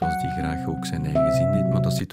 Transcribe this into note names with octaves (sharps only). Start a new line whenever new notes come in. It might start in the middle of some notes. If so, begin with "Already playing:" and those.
F#3 F#5
C3
C4
C3
F#3
C3
C4 E5
C3
F#3
C3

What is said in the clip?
was die graag ook zijn eigen zin deed. Maar dat zit